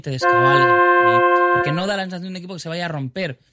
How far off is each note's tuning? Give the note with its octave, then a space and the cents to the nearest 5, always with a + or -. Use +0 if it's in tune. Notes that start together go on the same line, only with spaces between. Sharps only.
F4 +20 C5 +5